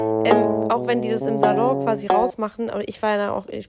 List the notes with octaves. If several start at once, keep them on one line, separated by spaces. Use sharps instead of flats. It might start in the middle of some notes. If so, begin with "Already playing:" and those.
Already playing: A2 A3
G#3
B2
C#3
F#3
F#3